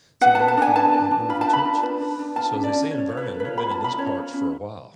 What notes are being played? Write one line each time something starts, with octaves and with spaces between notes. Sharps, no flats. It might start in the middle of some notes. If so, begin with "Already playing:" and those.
B4 F#5
A5
B4
A5
D4 G#5
B4 A5
D4
D4
F4 B5
A5
B4
B5
D4
B4 A5
D4
D4
F4 A5
C#4
D5
C#4
C#4 C#5
F4 C#5
B4
A4
B4
F4 C#5
B5
F4
A5
F4 B5
C#4 C#5
F4
C#4